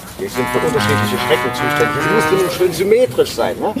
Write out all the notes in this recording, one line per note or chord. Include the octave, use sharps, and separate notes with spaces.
B2
G#2
B2
D3
D#3